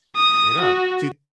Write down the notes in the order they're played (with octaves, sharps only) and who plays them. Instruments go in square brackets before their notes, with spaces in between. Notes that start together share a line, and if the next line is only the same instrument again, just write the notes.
[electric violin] D#6
F#4